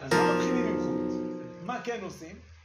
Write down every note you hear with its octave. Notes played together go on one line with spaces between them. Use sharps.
B1 F3 A#4